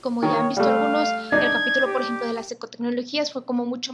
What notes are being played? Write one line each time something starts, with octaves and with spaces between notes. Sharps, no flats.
D#3 C#5
G3 A3 F5
D4 D#4 D5 G#6
G4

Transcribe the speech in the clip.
Como ya han visto algunos, el capítulo, por ejemplo, de las ecotecnologías fue como mucho